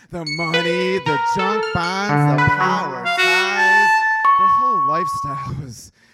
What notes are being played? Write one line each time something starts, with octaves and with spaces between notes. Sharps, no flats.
C#7
B4
A#4
A4
F6
C#7
D3
B4
F#3
F5
F#4
A5
C#6